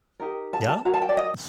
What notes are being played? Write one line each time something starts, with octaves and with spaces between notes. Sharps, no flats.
D#4 G4 A#4
A5
A5
F#4 A#4 A#5
A5
G5
D5
D#5